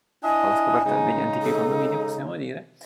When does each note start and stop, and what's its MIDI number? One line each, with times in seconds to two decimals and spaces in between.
0.24 0.83 62
0.24 0.83 64
0.24 0.83 75
0.24 1.12 80
0.85 2.30 49
0.85 2.30 56
0.85 2.30 63
1.42 2.14 69